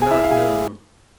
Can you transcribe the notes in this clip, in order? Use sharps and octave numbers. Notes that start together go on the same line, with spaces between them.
G#4 G#5
E4 E5
F5
G#4 G#5